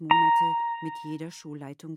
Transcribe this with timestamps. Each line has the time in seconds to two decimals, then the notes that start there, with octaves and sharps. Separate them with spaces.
0.11 A#5